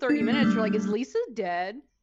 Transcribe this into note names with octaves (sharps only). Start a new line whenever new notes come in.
D4
A#3
A3
G3